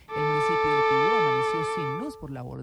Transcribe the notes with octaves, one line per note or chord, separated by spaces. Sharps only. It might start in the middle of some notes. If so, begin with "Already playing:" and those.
A4 D6